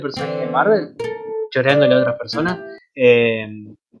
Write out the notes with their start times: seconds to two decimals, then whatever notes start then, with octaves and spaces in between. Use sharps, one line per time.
0.17 D3 E3 C4
1.00 A4 A#4
1.69 G3 D4 D5
2.33 A#3 E4
2.48 G4